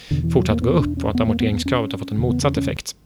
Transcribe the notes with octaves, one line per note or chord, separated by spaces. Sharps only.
E2 B2 D3
E3
F#3
A#3
B3
D4
C#4
B3
A#3
B3
B3
C#4
E2 C#3
B3
C#4
C#4